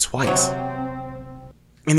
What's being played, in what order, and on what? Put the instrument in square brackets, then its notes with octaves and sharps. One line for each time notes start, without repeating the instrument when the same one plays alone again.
[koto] C3 F#3 [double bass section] C4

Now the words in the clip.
twice. And